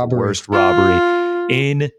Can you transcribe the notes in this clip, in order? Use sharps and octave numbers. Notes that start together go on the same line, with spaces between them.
F4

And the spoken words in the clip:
The worst robbery in